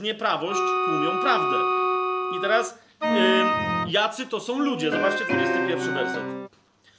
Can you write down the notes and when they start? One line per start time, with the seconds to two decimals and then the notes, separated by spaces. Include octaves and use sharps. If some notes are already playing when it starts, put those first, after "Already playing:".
0.49 F#4 D#6
3.02 A3 A#3 D#4 D#5 D#6
3.53 F1 G#2 F3
4.57 B3
4.92 G#3 D4 F#4 C5 F#6 G6 D7
5.29 C3 C#4 D4 F4 F#4 C5 D#7
5.81 F#3 F#5
6.14 G3 C4